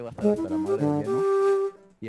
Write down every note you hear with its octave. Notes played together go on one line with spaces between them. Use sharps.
G#3
E4
D#4
G4
D3
G4